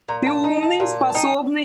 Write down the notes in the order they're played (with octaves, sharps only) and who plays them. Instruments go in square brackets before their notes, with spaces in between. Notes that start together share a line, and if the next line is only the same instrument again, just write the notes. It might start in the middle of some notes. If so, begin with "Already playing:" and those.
[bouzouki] A#2 [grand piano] A#5
[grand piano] A5
[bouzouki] D#4 [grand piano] A#5
[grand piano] A5
[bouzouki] A#2 [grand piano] F5
[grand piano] A5
[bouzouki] D#4 [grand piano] G5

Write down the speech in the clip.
ты умный, способный